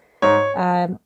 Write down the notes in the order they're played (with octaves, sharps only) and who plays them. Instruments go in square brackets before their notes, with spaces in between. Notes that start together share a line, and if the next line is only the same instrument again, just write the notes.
[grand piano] G#2 C#5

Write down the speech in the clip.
Ah,